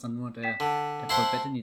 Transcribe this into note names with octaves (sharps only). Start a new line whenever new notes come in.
G5 B6 E7
D3
E4 C5 F#5 A5 C7 F#7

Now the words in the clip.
dann nur der, der Paul Bettany,